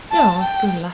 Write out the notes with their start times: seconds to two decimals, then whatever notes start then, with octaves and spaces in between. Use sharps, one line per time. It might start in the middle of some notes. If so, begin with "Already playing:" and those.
0.11 A5
0.42 G5